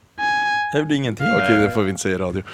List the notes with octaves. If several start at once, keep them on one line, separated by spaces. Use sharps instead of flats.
G#5
F5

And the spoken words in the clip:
Jag gjorde ingenting. Okej, Nej. det får vi inte säga i radio.